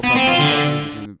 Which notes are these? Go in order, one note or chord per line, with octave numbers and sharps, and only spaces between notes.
B3
C4
F4
D3